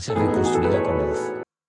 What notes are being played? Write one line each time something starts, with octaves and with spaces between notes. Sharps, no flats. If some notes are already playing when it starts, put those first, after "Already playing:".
A4
A2 E3 B3 D#4 G#4
F#4
G#4
A4
B4
C#5